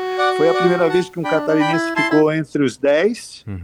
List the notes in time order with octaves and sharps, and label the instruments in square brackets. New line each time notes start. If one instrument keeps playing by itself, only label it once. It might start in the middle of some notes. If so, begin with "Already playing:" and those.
Already playing: [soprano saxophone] F#4
[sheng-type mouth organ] D5 F#5
D5 F#5
F#5 A5
[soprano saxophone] D4 [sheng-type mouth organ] G5 B5
[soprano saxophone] D4
[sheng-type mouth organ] G5 B5
[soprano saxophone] E4
[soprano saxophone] E4 [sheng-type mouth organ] A5 C6
[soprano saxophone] E4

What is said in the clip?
Foi a primeira vez que um catarinense ficou entre os 10 uhum.